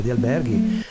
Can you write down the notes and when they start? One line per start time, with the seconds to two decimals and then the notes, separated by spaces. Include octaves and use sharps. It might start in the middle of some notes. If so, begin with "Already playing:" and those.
0.17 G3 B3
0.52 F#3 A3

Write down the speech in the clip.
di alberghi,